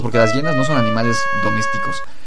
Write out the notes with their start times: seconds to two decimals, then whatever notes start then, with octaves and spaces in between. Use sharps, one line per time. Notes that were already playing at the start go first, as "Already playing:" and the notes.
0.14 E5
0.43 D#5
0.68 D#5
0.73 D5
1.02 C#5